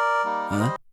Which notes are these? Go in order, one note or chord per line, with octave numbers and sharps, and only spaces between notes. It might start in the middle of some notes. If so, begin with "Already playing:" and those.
Already playing: A#4 D5
G3 A#3 D#4
D5
G3 C5 D#5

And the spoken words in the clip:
嗯，